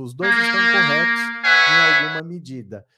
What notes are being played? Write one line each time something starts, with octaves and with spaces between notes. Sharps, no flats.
A#3
B4 C#5 E5 F#5 G#5